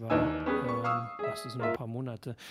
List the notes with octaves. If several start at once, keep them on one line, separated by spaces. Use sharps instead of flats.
D#2 E3 D4 D#4 G#5 E6
B3 C#4 G4 G#4 B4
B3 C#6
F5 C#6 D#6 E6
G#4 E5
A#3 F4 E5